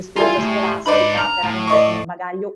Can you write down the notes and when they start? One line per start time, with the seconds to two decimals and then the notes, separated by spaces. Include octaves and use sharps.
0.16 G3 E4 F4 G#4
0.38 A2
0.86 G#2 D#4 B4 D5 B5
1.18 A#5 F6
1.43 A2
1.67 D5 D#5 C#6